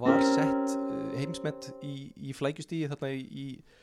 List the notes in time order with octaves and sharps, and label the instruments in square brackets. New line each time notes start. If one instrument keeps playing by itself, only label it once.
[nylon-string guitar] C4 C#4 G4 A#4